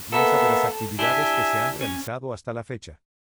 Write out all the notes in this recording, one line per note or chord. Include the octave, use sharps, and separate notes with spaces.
A#3 B3 A4 E5
D4 E4 G4 E5 G#5
C#4